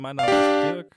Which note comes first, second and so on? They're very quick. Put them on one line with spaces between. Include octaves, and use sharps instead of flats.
F5 D5 G4 D4